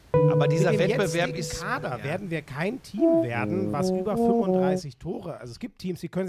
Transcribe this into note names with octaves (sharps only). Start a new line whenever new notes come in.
D3 D#3 B4
E4
G#2
F#3
A#3
F#3